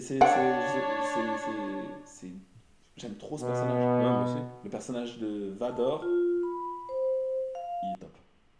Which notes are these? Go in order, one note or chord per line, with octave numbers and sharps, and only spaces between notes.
D4 C#5 F#5 G5
B2 B3
A5
F4
B5
C5
F5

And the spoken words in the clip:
c'est- c'est- je- c'est- c'est- c'est- J'aime trop ce personnage. Ouais, moi aussi. Le personnage de Vador, il est top.